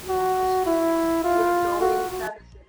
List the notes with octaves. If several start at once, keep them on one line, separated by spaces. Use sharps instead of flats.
F#4
E4
F4
F#4